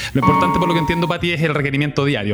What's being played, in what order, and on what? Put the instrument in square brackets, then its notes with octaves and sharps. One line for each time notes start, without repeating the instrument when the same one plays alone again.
[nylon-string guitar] D3 G#3 [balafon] F#3 C#4 D4 [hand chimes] A#5 [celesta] C#6 C#7